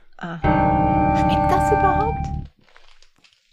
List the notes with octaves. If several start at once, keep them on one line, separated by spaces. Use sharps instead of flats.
D1 C2 D#3 F#3 D4 D#4 G5